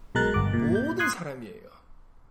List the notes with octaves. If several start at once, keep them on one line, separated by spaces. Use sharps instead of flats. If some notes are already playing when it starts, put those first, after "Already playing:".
B1 B2 G#3 A#4 F#6 A6
G1 D6
A#2
G6
C6 D#6 F#6 G#6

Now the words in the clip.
모든 사람이에요.